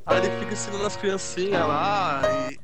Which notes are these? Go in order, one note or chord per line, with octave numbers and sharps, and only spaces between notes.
A#2 A#3 F#4 A#4 C#5
G#2 D#3 A#3 C#4 G#4
D#5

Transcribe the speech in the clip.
Aí ele fica ensinando as criancinhas lá e.